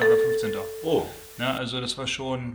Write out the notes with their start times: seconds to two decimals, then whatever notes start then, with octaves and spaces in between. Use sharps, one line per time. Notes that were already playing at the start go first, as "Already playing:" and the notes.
0.02 A4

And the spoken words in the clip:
oder 15. Oh. Na, also das war schon...